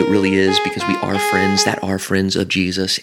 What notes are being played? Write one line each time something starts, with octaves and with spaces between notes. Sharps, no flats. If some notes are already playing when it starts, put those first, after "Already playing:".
Already playing: A#4
G#4
F4
G#4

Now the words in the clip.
It really is because we are friends that are friends of Jesus.